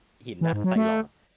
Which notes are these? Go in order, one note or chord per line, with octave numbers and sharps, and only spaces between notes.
E3
G#2
F#3
A3